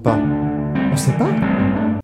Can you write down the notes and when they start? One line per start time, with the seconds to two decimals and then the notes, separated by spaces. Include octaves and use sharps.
0.07 D2 A3 D4
0.24 D3
0.42 D3
0.58 D2
0.75 D2 G3 C4
0.91 D2 D3 G3
1.08 D3 E3
1.25 D3 E3 A3
1.41 A1 G3 C4
1.58 G2 G3 C4
1.75 G2 A3 D4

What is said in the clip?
pas. On sait pas.